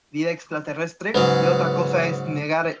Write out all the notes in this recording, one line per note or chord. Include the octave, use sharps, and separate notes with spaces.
G#2 C#3 F#3 B4